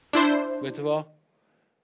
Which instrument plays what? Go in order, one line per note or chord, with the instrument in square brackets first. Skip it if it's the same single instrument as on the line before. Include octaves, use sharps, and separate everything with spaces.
[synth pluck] D4 E4 C5